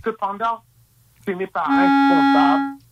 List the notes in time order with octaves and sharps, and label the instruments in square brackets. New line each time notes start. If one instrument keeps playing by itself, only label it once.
[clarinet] C#4